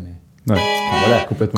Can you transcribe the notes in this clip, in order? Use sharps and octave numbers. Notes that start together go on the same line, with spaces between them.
G#3 D5 G#5 B5
F#4 G4